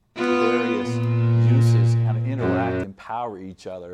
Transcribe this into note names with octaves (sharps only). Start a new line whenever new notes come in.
B3 F4
A#2
F#2